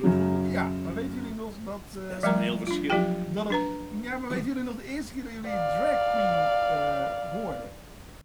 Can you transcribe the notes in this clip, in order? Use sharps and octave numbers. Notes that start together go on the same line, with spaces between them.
F#2 C#3 F#3
F3 G3 A3 A#4 A#5
D4 F4
F3 F#3 F4 G4 G5
D4 B4 A#5
D5 F5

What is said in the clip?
dat vroeger. Ja, maar weten jullie nog dat. eh, dat is toch een heel verschil. dat het. Ja, maar weten jullie nog de eerste keer dat jullie drag queen eh, hoorden?